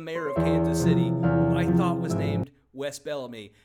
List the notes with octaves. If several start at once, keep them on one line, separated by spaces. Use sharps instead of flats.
C5
C#5
E2 E5
C3 F3
E2 F5
C3 F3
G#1 E5